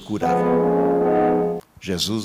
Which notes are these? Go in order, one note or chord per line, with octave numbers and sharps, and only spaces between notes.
F2 F3 G#3 B3
A#3 C#4
B3 D#4